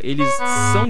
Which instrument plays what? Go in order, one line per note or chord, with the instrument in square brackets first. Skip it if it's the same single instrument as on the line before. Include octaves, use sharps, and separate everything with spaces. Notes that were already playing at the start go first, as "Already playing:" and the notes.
[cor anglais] C#5
B3
[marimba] G#2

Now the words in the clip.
eles são